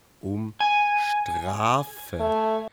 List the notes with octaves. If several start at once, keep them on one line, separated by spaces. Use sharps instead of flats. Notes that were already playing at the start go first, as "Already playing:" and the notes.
G#5
A3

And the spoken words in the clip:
um Strafe.